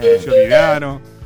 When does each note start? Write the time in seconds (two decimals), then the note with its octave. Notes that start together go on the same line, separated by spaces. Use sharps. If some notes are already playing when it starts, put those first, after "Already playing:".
0.02 A#4
0.30 C5
0.51 D#5
0.57 D5